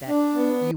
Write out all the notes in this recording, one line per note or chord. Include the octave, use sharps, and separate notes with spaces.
D4
B3